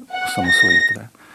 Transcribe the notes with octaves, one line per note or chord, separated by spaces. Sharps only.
F#5
A#6